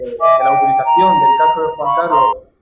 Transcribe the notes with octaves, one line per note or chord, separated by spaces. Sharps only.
D#5 E5 G#5 D6
G5
A#5
F5 B5 C#6
A#5 C6